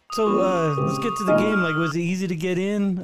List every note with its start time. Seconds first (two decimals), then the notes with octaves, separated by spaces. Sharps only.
0.10 D#6
0.27 F3 A#3 C#4 G4 C#6
0.52 C#6
0.77 C#3 G#3 C4 G4
1.03 D#6
1.28 A#2 G#3 D#4 G#4 D#5 F6
1.52 F6